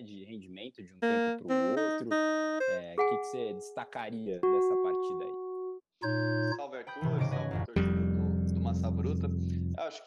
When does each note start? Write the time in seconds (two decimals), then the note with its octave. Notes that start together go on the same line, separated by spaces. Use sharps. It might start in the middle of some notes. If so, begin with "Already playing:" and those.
1.02 A#3
1.50 C4
1.76 D#4
2.11 D#4
2.60 C5
2.98 G#4 F#5 G#5
4.43 F#4
6.03 A#2 D#4 F4 C#5 G6
6.87 G5 B5 D#6 G6
7.01 A2 C3 D#3 E3
7.18 F1 G#2 C#3 D#5 D6 D7
7.31 B4 C#5 D#5 F#5 G#5 A#6
7.51 A1 F#2 A#2
7.76 F1 F2 G3